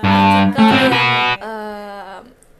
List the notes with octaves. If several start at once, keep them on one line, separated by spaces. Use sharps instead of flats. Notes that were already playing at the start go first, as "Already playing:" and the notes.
G2
A3
C4 F#4
F#4 B4